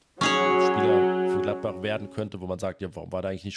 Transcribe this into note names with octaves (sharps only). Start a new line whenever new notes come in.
F#3 C#4 G#4 C#5